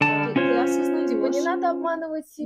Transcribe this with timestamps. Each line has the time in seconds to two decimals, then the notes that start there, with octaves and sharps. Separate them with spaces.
0.01 D3 A5
0.36 C#4 F4 C5 C#5